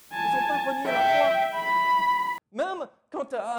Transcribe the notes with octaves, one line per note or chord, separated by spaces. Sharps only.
G#5 A5
E5 G5
B5